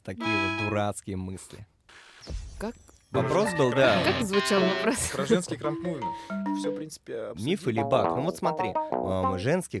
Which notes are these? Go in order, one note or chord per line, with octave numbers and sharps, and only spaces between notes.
E4 G#5
C3
D5 A5 A#6
F#2 C3
G4 C6
F#3 G#3 E4
E4
C#5
A#5
G3
D4
B4
C#3
A#1
E2
D#3
F#3
D#4
B1
C4